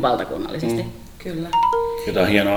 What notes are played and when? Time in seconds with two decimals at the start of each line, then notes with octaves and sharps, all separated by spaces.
1.53 A#5
1.63 B5
1.73 A#4